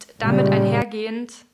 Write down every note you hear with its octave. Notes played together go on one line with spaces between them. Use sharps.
A#2 C#3 G3 G#3